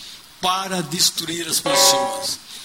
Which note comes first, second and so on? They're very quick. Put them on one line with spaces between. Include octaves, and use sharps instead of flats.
C#4 F#3 G3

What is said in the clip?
para destruir as pessoas.